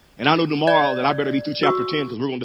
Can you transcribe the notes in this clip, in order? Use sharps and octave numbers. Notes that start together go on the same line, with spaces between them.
D5 G#6
F#4 C#6 E6